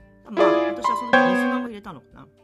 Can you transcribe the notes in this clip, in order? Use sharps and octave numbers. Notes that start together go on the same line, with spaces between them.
E4 F4 G#4 D5
B5 C6
B3 C5 C#5 G5 G6 G#6